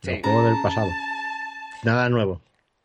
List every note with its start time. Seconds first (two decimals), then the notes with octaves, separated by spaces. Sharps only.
0.24 C#4 G#4 A5 A#5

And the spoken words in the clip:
Sí. Los juegos del pasado. Nada nuevo.